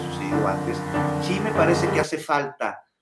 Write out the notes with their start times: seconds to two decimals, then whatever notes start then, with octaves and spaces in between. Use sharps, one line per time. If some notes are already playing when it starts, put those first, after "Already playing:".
Already playing: F#1 F2 D3 F4
0.32 F#1 F2 D3 D4
0.93 F#1 F2 D3 D4
1.55 F#1 F2 D3 G#3
1.86 G3